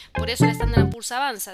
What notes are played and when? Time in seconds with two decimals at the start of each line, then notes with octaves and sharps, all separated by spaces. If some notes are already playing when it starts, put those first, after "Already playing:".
0.15 E2 C5 G#5
0.40 C3 F3 D4 A4 A5 C7
0.60 G#1 A#4
0.77 F#2 C#3 F3 G#3 G4 F#5